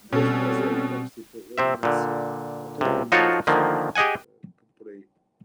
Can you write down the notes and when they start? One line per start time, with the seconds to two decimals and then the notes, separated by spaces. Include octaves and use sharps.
0.13 B2 G3 C4 C#4 A4
1.58 C3 C4 E5
1.83 A#2 D3
2.81 C#2 C3
3.12 F3 D#4 F4 F#4 A4 C#5
3.47 D3 D#3 F3 A#3
3.96 G4 G#4 D#5 F#5 G#5